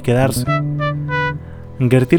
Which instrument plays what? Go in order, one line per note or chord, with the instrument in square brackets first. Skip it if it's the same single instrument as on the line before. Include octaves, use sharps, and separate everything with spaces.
[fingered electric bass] A2
B2
[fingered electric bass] D3 [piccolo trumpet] E5
[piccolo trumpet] D5
B4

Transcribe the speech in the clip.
quedarse. Gertie